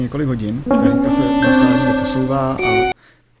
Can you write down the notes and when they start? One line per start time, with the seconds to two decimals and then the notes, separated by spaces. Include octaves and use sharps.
0.66 B3 C#4
1.06 D4
1.42 C4 C#5 G6
2.59 F#4 F#5 D7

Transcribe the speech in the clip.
několik hodin. Mm-hmm. Ta mhm. hlídka se neustále někde posouvá a